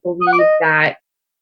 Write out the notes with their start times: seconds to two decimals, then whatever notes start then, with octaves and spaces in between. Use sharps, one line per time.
0.21 D#6
0.27 F#5
0.33 D6
0.38 D#5